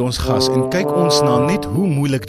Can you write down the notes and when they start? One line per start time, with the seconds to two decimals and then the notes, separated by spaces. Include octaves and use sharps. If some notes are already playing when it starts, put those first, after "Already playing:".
0.25 C3
0.81 D3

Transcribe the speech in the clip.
ons gas en kyk ons na net hoe moeilik